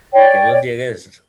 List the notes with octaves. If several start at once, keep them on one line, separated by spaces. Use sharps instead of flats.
C#5 D5 G5